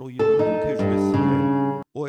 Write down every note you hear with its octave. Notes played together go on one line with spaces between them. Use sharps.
A4
D#4
G2
C#3